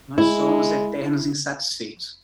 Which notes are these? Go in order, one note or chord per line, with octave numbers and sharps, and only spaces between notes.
G#3 E4